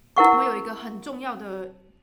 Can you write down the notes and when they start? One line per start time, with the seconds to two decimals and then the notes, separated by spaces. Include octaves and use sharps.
0.17 E4 A#4 F#5 C#6